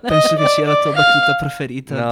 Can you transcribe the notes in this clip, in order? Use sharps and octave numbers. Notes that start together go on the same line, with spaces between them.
D#5
D5
D5
F5